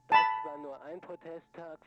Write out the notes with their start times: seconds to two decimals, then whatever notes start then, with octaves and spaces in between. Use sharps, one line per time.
0.12 A5 B5